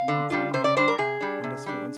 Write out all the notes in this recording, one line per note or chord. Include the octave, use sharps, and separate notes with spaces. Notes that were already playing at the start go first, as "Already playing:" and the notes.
Already playing: F5
D3
G3 D4 F4
C3 C5
D5
G3 D4 C5
A#4
C3 G#4
G3 D4
C3
G3 D4